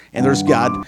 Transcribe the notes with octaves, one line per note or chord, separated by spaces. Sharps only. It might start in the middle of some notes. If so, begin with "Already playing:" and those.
G2 D#3 F#5
C6
D6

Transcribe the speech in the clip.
and there's God,